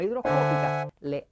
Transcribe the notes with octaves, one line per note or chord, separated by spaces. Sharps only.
D3 C5 E5 F#5 G#5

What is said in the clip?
es hidroscópica, le